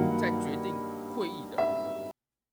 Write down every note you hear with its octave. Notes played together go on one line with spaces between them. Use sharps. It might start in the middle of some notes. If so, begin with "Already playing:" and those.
Already playing: G2 D#3 F#3 A#3 F#5
E5